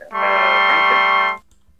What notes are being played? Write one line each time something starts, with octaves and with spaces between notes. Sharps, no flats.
G3 A3 C6 C#6